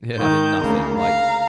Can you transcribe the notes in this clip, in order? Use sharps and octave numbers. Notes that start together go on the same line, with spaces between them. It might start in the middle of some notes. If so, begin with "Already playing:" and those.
D#3 G6
D2 C#3 A#3 A#4
F5 A#5